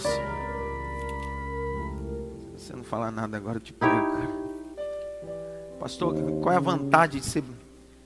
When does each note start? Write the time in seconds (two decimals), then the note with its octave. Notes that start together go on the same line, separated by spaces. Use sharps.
0.05 C#2 A#4 D5 B5
3.81 D#4 E4 G4 C#5
6.00 D#2
6.50 C#3